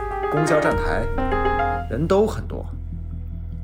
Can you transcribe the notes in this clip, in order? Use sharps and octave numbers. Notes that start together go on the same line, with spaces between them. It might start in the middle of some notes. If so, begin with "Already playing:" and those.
Already playing: G4 G#4
G4
G#4
F4
D#4
D4
A#4
C4
G#4
G#4
F5